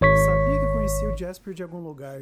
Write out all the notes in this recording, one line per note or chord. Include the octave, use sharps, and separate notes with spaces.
G#1 C#5 C#6 B6